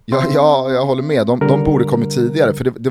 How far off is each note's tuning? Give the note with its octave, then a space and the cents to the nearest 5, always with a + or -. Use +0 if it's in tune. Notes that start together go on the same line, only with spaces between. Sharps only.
C4 -5 E5 +35 C6 +0
D3 -20 G3 +0 A#4 +0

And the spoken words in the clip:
ja, ja, jag håller med, de, de borde kommit tidigare för det, det,